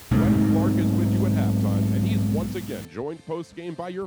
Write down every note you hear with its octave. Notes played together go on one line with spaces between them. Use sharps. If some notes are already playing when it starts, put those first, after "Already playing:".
B1 G#2 C3 A3